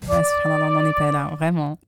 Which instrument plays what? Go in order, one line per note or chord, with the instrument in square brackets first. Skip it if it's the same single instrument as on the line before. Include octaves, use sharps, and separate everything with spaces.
[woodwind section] D5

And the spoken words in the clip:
Ouais, on n'en est pas là, vraiment.